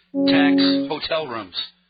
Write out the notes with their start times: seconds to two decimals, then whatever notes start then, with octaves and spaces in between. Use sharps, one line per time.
0.15 C#3 F#3 C#4